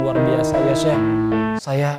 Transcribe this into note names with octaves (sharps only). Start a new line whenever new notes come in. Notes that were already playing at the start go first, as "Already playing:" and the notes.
Already playing: E4
D#3
E4
A2
A3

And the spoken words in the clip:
luar biasa. Ya Syekh, saya